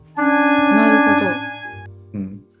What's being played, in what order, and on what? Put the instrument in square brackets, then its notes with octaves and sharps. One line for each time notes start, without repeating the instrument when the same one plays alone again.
[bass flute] C#4 [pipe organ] D4 [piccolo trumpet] G#5